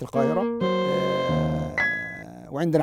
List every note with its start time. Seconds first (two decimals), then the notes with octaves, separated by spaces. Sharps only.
0.14 A#3
0.61 F#3 C5
1.28 D#2
1.78 G#6 B6